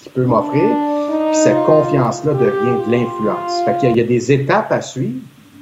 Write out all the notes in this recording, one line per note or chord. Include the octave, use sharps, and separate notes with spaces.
D4
D#4
F4
G4
F4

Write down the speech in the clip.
qu'il peut m'offrir. Puis cette confiance-là devient de l'influence. Fait qu'il y, a des étapes à suivre.